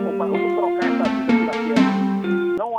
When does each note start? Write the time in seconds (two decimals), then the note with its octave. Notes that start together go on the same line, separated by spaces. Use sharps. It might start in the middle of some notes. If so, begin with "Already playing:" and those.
Already playing: G3 A#3
0.35 F4
0.82 A#3 C4
1.05 A3
1.29 A#3 A4
1.53 A#3
1.76 G3 A3 C4
2.24 F4